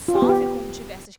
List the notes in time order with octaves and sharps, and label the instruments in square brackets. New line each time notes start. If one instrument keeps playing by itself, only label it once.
[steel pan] F4
G4
B3
G4